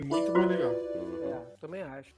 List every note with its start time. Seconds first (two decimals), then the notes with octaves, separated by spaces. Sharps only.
0.11 E4 B4 D5
0.35 F4 F#4 C5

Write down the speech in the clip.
ser muito mais legal. Uhum. É, também acho.